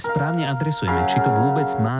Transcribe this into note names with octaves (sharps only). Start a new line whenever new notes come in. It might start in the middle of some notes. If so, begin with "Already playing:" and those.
A#4 F5
C#3 F#3 F5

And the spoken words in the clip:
správne adresujeme, či to vôbec má